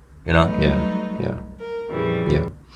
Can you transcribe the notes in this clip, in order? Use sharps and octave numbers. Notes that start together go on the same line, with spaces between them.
F#3 G3 A3 B3 D#4
A#4
F2 A#2 C#3 E3 G3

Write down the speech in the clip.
you know? Yeah, yeah, yeah.